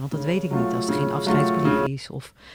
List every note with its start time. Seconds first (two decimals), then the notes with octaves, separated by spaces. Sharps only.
0.12 C#3
0.51 F#3 A3 F4
0.89 C#3
1.26 F#3 A3 F4
1.65 C#3